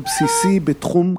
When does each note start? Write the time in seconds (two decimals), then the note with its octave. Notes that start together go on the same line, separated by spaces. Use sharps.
0.06 G5
0.11 A5
0.17 G5
0.23 A#4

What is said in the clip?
בסיסי בתחום